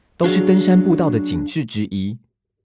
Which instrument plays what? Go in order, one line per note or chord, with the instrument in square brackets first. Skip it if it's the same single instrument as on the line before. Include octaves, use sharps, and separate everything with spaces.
[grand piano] F#3 F#4 G#4 [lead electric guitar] D4 F5